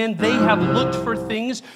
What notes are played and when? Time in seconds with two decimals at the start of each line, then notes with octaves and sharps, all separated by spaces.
0.19 G#2 B2
0.31 C3
0.40 B2 F3
0.60 C2 C3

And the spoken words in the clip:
in, they have looked for things